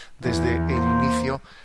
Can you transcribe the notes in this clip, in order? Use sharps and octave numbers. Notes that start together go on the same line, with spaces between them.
E2 E3
A#3 C5